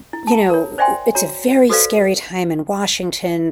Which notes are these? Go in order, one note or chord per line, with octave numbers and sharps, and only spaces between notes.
E4
A5 A#5
A#4 C#5
C5 D5 E5 G5 G#5 C6
F#4 C#5 A#5
F#4 A4 B4 C5 D5 F5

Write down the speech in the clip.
you know, it's a very scary time in Washington.